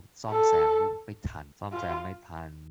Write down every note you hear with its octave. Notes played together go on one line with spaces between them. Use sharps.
A4
F4